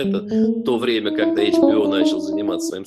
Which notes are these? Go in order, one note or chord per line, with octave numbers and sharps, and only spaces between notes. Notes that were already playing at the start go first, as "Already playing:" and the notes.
G3
G#3
A3
A#3
D#4
E4
F4
E4
C#4
D4
D4
D#4
D#4
E4